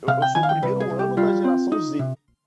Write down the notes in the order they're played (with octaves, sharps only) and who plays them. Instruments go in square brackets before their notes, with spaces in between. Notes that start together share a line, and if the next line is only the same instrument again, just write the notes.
[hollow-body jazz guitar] C3 F5
G5
D#3 G#5
F5
G5
C2 B4
G#4
C2
G4
G3 F4
C4
D#4
C3